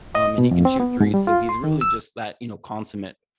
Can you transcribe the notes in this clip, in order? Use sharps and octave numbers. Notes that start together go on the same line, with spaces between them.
D#5
B2
F2
C4
B3
G#2
G3
F4
C6
D#3
E6